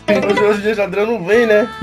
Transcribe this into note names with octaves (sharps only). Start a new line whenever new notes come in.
D#4
C4
D4
G4
B4